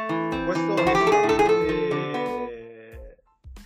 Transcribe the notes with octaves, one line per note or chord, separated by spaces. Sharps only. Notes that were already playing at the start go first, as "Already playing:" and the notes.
Already playing: A3
E3
C4
E3
F3 C5
F#4
G4
A3
A4
G#4
A2
A4
G#4
F3 A4
F3
D3
B3